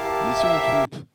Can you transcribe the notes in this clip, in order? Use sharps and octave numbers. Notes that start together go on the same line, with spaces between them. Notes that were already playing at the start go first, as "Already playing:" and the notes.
Already playing: E4 G4 A#4 F5 A5
E5